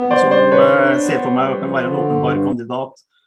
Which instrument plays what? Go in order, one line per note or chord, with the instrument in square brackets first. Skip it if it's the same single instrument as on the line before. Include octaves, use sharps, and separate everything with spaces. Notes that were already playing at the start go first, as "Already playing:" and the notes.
Already playing: [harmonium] B3
[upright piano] C5 D5
[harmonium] G3
[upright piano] C5 D5
[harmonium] D#3
[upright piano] B4 C#5
[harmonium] D4
B3
G3
F3
D3
G2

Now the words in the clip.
som eh, ser for meg kan være en åpenbar kandidat,